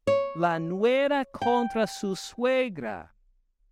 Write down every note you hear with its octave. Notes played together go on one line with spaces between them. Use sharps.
C#5
G5